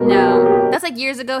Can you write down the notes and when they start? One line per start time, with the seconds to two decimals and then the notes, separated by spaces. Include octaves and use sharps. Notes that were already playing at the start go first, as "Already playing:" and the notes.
Already playing: B2 B3 A#4
0.11 G4
0.28 F#3 A#4
0.46 G4